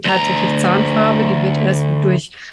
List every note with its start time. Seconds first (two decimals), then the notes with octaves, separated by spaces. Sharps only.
0.05 D2 A#5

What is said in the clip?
tatsächlich Zahnfarbe, die wird erst durch